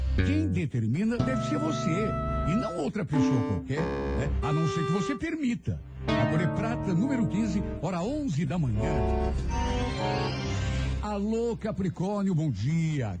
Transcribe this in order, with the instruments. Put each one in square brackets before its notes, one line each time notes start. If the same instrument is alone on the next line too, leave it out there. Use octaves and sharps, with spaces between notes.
[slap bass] F#2
[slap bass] B2 D3 A3 [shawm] E5
[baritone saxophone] D3 [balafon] C4
[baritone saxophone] C#2
G4
[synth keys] A2 D3 A3 D#4
[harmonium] F#3 A3
B3 A#5
G#3 D#4 F#4 A4 C#5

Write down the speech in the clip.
quem determina deve ser você e não outra pessoa qualquer, né? A não ser que você permita. A Core Prata, número 15, hora 11 da manhã. Alô, Capricórnio, bom dia.